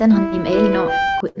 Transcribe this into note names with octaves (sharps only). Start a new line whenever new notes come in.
E4
E4 B4
G5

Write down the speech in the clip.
dann habe ich dem Eli noch «Gute